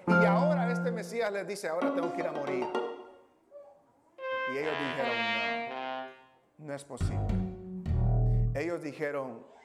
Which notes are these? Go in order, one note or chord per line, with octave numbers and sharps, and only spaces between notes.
F3 F6
C#4
F4
D#5
D#4
F#3
A#5
A#4
C5
E2
A#3
C3
G1
F#3
D#1 F#3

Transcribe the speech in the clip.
Y ahora este Mesías les dice, ahora tengo que ir a morir. Y ellos dijeron, no, no es posible. Ellos dijeron,